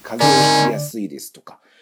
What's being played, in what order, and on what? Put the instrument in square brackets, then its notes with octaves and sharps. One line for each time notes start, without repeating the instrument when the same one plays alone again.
[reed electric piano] D3 D5 [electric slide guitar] C4 D#4 A#4 [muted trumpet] C#4 [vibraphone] G#5